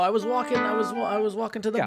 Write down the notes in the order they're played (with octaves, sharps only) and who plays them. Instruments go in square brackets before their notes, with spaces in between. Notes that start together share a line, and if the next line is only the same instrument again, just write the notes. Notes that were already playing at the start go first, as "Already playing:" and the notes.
[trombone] D4
[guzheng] B3 B4 [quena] D#6
[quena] G5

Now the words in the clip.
I was walking, I was I was walking to the Yeah.